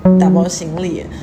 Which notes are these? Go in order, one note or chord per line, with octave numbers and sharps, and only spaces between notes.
F#3